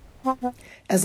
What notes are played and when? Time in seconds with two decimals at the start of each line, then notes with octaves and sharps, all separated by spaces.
0.24 C4
0.42 B3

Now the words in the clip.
As